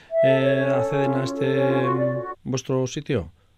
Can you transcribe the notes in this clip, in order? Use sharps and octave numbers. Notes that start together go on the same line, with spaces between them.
E5
A4
C#5
C#4
A4
C#4
F4
C#4
A4
C#4
F4
F#4
D5
F#4